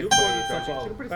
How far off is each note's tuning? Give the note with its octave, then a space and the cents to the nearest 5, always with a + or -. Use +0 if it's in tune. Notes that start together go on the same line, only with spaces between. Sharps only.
G5 +10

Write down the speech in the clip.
então. E o Espanha, foda de então a São gente não Paulo? precisa.